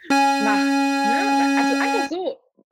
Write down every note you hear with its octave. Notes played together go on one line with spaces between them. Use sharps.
C#4 G#5